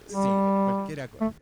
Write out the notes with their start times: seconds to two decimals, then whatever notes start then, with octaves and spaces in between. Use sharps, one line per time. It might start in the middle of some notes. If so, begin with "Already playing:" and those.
0.12 G3
1.21 A3